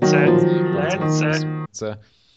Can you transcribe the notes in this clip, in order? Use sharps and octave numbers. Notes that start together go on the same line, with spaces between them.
D#3 F#3
F3
D#3